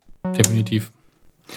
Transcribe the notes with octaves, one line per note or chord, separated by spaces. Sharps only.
F#3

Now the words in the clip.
definitiv.